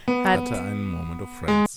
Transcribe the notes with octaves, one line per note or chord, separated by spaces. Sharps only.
B3
G#3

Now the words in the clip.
hat Hatte einen Moment of Friends.